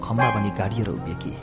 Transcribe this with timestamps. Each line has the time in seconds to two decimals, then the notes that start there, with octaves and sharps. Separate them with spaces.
0.18 C#5 G5 G#5 C6